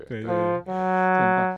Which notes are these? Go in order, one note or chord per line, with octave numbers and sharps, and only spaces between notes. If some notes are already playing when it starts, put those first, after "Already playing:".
F3
F#3